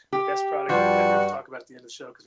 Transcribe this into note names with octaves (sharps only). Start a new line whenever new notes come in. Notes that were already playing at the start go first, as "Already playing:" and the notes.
G4
G2 F3 F#4